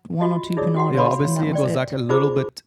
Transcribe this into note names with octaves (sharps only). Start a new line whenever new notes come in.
F4 F#4 D#5
D#4 E4 G#4 C#5 D5 D#6
F#4 F#5 C6
C#5 F5 B5 C6
D5 G5
D#4 F4 G#4 C5 A#5 D6